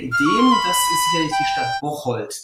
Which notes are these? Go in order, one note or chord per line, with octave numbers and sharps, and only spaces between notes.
F6
C#6
C6
B5
G5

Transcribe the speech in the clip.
Ideen, das ist sicherlich die Stadt Bocholt.